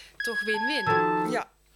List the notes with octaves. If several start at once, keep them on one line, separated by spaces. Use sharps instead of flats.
G#6
A5
D#3 F3 F#4 A4 A5 E6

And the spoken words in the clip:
toch win-win. Ja,